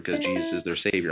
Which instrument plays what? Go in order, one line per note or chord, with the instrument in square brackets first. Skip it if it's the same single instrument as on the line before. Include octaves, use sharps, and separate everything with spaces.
[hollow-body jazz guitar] D4
C5
E4